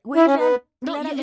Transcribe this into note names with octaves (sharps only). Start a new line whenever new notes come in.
E4
C#4
B3